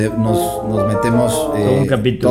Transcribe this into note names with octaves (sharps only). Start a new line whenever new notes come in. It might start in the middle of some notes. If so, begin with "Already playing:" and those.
E4
F3
G#4
F2
D5
A#4
A3
D#3
D3
E3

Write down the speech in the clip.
nos, nos, metemos eh, todo, un capítulo.